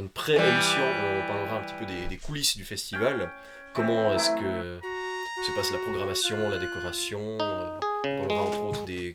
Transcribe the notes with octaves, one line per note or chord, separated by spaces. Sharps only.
E3 G3
C#4 G5
E3 C4
F#3 A3 E4
F#4 A#5
F#4
F4 F#6
D#4
G#4
C#3
G#3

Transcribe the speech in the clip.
une pré-émission où on parlera un petit peu des, coulisses du festival. Comment est-ce que se passe la programmation, la décoration. euh, on parlera entre autres des